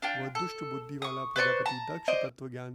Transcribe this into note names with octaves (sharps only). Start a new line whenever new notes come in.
D4 F4 G5
A4
C#6 D#6
B4 C5 D5 C#6
A5 A#5
C5 D5 D#5